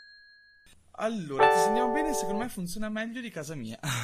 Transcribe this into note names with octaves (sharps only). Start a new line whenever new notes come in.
G4 A4 D5 F#5 A5